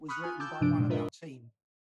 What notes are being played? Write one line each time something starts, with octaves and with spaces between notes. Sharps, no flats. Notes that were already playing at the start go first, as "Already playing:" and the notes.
B5 C#6 D#6 F6 F#6
F4 G#5
A5 D6 E6 G6
G2 C3 F3 D4 D7
A#2 G#3
F4 A#4 B4 D#5 E5